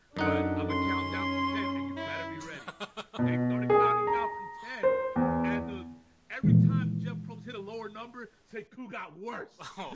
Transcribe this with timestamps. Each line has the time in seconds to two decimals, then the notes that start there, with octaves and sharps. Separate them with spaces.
0.17 F#2 D4 D#4 A4 F#5
0.70 C#4 C6
1.97 E4
3.19 B2
3.70 G#4
4.07 A#5
4.83 C5
5.16 E2
6.43 A#2 D#3 E3 G#3